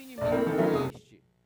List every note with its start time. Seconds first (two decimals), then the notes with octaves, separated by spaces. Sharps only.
0.18 A#1 D5
0.31 A3 A#3 C4 E4 A#4
0.46 D#3 E3 C4 A4 A#4
0.58 D#3 F#3 A3 B3 C#4 F4
0.72 F#1 C3 D#6